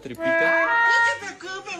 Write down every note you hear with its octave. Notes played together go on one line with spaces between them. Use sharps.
E4
A#4